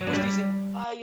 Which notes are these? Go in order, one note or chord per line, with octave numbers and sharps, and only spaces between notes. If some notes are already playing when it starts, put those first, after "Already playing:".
F#3
D4
G3